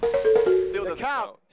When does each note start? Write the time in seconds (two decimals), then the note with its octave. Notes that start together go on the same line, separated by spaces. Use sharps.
0.03 A#4
0.14 C#5
0.25 A4
0.36 A#4
0.46 F#4